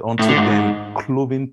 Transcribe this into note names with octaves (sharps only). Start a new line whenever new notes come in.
A2
D3
G#2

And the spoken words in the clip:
unto them cloven